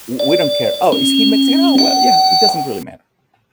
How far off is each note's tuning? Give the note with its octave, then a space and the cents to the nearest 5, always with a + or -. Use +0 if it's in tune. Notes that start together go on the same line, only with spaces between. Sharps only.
D5 -10
C#4 -30
F#5 +40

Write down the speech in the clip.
We don't care. Oh, is he Mexican? Oh, well, yeah, it doesn't really matter.